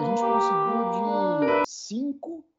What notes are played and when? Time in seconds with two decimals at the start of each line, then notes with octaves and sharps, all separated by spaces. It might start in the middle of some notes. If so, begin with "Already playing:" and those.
Already playing: A#3 B4
0.22 G4
0.65 A#3
1.06 D4
1.42 A#4
1.48 B4 E5